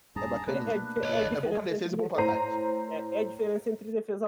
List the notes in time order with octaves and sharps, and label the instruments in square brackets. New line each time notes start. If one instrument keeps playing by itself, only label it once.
[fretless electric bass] D#1 G2 D4 [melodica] G#4 A5 A#5
[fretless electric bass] B2 A3 A#3 [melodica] D4 B4
[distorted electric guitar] C#5 D#5
[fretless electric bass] G1 E2
[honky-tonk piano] A2 C5 A#5 G6 C7 D#7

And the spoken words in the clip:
é bacaninha. É, é, é, é bom pra defesa e bom pro ataque. É, é, a diferença entre defesa